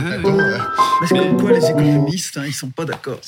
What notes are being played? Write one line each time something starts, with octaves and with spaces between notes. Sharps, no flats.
G3
G6
E6
C6
F#3
B2
A#4
E5
D3
C#3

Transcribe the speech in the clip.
plateau. Euh. Mais c'est comme quoi les économistes, hein, ils sont pas d'accord.